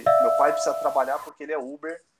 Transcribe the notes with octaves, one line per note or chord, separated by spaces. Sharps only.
D5 E5 F5 E6